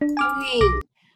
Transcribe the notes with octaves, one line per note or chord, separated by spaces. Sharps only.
D4
G#5 D6 F6
B1 D6 A#6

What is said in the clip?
空运、